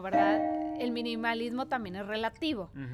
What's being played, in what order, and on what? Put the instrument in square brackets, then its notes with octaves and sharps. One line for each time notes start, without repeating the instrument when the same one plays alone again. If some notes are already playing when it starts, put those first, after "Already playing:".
[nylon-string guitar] D#4 [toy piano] F5 G5